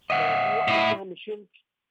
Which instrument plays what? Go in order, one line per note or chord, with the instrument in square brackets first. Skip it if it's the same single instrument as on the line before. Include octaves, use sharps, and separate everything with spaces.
[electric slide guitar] D#5 E5 F#5
[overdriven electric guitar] A2 E4